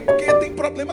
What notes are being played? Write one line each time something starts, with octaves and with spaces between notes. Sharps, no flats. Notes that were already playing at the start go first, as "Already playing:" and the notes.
C#5
D5